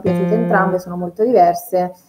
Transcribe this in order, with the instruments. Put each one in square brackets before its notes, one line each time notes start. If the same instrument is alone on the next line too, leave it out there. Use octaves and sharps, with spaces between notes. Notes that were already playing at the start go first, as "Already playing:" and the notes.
[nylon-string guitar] F3